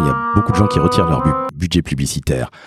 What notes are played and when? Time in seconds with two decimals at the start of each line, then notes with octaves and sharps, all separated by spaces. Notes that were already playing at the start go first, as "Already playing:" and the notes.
Already playing: A#3
0.50 B3
1.18 C4